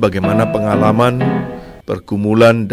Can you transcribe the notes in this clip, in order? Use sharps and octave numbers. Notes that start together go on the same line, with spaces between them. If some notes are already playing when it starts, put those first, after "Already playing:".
A2 E3 B3 E5
C3 F3 B3
F2 C3 G#3 B3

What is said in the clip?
bagaimana pengalaman, pergumulan,